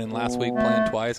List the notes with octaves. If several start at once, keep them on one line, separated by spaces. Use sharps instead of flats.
B2
A3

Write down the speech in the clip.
in last week, playing twice,